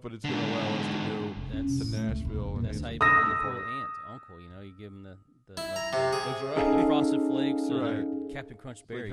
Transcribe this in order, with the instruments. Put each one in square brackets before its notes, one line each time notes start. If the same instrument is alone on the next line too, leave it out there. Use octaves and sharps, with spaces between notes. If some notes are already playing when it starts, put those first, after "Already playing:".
[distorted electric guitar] G#2 D3
[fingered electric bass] F1
C#4
C3
A2
A3
C#2
E1
E1
A#2
D2
[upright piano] D#6 E6 A#6
[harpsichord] E4
A#5
C3
G#4
[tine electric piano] C#4 D#4 G#4 A4 F5